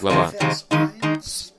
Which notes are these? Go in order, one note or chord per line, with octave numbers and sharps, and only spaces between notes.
F2 C3 D#3 G#3 C4
F2 C3 D#3 G#3 C4
F2 D#3 G#3 D#4
D#3 G#3 D#4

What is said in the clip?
глава, Vers 1 с